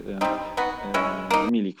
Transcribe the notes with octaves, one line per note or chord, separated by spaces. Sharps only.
G3 C4 D#4
B3 D#4 F#4
G#3 C#4 E4
A#3 D#4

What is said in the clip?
E, Milik